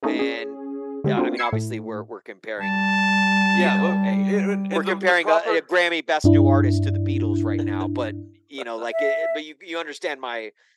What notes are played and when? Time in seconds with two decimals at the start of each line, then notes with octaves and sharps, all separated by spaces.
0.03 A3 A#3 C#4 D#4 E4 G#4
0.19 C#4 G#4
1.04 D3 G3 G#3
1.16 A3 A#3 C4 D4 F4 F#4
1.37 B5 E6 G#6 C7 C#7
1.53 A2
2.61 G3 A5
6.24 G2 D4 E4
8.92 E5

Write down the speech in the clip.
And uh, I mean, obviously, we're we're comparing. You yeah. know, but a- it- it- we're the- the comparing proper- a, a Grammy Best New Artist to the Beatles right now, but you know, like, it, but you you understand my